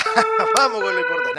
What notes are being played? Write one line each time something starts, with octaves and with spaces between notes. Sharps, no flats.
A4
B4